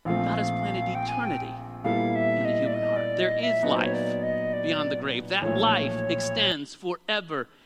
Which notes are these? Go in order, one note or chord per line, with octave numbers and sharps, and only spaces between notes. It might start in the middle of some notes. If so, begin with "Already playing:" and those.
A#1 A#2 F3 A3 C4 F5
G5
G#5
G5
A#2 G3 B3 E4 A4 F5
E5
D#5
D5
D#5
D5
D#5
E5
A#2 F#3 B3 D#4 D#5
C5
C#5
D5
D#5
D5
B1 A#2 F3 A3 C#5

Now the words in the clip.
God has planted eternity in the human heart. There is life beyond the grave. That life extends forever